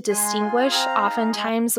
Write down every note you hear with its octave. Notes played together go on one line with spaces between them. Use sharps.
G#3 G#5 C6
F4 G#4
G#5
C4 F5 A#5
D#4 G#4
G#3 G#5 C6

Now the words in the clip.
distinguish oftentimes